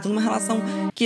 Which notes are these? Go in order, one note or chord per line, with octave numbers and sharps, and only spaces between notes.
G3 D#4